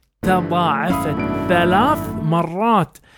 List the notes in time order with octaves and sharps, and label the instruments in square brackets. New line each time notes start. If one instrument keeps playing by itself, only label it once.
[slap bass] G2 [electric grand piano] D3 F3 [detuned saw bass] A3
[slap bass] G#1 F#2 C#4 [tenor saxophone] E4 [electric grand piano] F5 B5 D#6
[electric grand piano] B2 D4 D7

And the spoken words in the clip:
تضاعفت ثلاث مرات